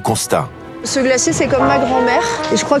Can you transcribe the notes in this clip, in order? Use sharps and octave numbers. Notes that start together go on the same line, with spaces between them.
G#3 A3 F4 F5
A#4
D#4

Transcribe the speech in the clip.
constat. Ce glacier, c'est comme ma grand-mère. Et je crois